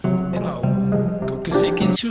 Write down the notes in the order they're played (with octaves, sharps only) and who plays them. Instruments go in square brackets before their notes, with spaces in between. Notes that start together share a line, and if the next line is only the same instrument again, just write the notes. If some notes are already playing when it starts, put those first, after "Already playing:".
[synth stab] C3 [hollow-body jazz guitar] F#3
[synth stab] F3 G#3
[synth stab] C3 [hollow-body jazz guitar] G3
[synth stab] F3 G#3
C3
F3 A#3 D4 G4
[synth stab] C3 [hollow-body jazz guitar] F#3